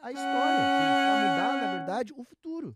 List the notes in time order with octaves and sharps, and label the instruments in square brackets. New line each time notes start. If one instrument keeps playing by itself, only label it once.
[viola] C#4 F#5